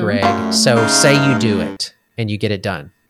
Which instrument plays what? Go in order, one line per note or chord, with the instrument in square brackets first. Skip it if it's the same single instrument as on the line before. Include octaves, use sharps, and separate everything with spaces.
[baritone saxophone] F#2 [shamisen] G3 F4 [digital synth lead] A3
[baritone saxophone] C#3 [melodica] D#4 F5
[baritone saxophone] G2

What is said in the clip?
Greg. So say you do it and you get it done,